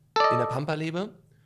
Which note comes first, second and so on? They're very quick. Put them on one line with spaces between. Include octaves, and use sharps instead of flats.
A4 D5 D#5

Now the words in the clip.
in der Pampa lebe